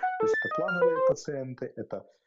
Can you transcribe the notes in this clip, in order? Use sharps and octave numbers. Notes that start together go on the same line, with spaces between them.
F#5
A4
A6
D#5
F6
B4
C5